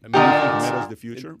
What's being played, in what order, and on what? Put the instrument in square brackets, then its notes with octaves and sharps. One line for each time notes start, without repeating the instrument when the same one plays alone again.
[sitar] A#2 D3 [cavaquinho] G4 A#4 D#5